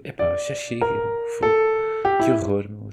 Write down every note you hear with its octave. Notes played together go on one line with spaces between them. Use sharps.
D5
A#4
A4
G4
E4